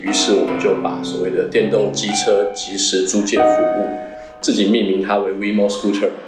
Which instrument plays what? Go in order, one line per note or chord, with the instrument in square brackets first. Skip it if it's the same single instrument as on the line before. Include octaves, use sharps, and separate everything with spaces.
[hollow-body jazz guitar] C4 D#4 F4 A#4 E5 F#5
B1 D3 C4 B5
A2 C#3
F#5 G5
[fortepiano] D#4 F#5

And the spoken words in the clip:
于是我们就把所谓的电动机车即时租借服务。自己命名它为 WeMo Scooter，